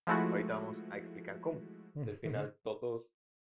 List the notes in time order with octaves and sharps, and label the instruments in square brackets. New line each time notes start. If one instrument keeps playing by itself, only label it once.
[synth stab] F3 G#3 A3 E4 F#4